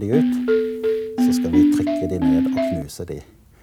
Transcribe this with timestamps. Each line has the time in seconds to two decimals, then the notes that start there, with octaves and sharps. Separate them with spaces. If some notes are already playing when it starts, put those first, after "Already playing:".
0.13 B3
0.48 A4
0.84 A4
1.18 B3
1.53 D4
1.87 E5
2.22 C4
2.57 E5